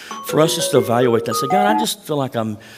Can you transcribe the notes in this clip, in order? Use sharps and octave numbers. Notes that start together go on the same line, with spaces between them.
C#6
B4
F4
C#5
G4
A#4
D#6
F#5
D#4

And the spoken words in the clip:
for us just to evaluate that and say, God, I just feel like I'm,